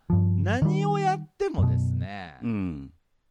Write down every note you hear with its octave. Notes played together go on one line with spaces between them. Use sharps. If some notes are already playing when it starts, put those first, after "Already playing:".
G2 F3
D#3 G3
F#2 B2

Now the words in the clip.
何をやってもですね、うん。